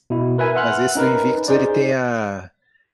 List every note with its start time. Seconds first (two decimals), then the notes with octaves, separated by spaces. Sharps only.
0.10 B2 E4
0.38 A#4 B4 E5 G#5
0.55 E5 F#5 C6 F6 F#6
0.95 C#4 D#4 A#4 B4
1.48 D#4 G#4 C5 D5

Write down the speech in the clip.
mas esse do Invictus ele tem a